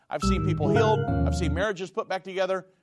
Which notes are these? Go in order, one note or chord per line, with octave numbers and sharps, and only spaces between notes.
B1 G3 E6
G#2 D#3
D3 G3 E4 G#4
G#2 C#3 A#4 F5 F#6
D#2 B2 F3 C#4 F5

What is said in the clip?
I've seen people healed. I've seen marriages put back together.